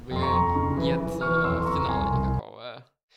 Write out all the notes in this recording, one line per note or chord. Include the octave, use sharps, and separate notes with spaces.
F2
C6
A#5 C#6
F2
C#3
E3
E3
E3 C#6 F6
F2 C6 E6
F2 A#5 C#6
C2 G#5 C6
C2